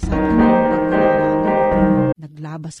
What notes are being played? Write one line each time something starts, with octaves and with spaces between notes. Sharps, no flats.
D#4
D#3 C#4
A#3
G#3 D#4 G4 C5
D#3
G#3 D#4 G4 C5
D#3
G#3 D#4 G4 C5
D#3 G3
C3
C5